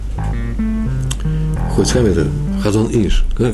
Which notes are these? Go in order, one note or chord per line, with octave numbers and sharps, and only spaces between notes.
G#1
A#2
A3
C3
D#3
E1
C#2
D3
G3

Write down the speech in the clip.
Хоцхам это Хазон Иш,